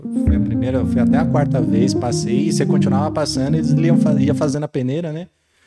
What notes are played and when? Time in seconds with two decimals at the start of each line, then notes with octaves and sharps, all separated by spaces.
0.05 A#3
0.16 C4
0.26 G#3 D4
0.40 A#2
0.54 F2 C4
0.68 F2
0.83 F3 A#3
0.97 D#2
1.11 D2 C4
1.24 C3
1.39 D#3
1.54 D2
1.60 D#4
1.67 G3 D4
1.81 G#2 D#4
1.95 F2 F4
2.09 D#3
2.23 G#3
2.37 F3
2.52 D3
2.60 G4
2.65 G3 F4
2.79 G#2 D#4
2.93 G#2
3.08 D2
3.22 D2
3.35 F2 C4
3.49 D#3 A#3
3.60 A#3
3.63 D3 C4
3.78 F3 A#3
3.91 G#3 C4
4.05 C3
4.20 G2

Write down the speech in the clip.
Fui a primeira, fui até a quarta vez, passei, e você continuava passando, eles iam, ia fazendo a peneira, né?